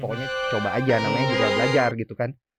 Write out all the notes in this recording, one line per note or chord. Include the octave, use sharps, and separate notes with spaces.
C5 D5 G5 F#6
C4 A#4 B4
G#4 B4 C6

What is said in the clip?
pokoknya coba aja namanya Hmm. juga belajar gitu kan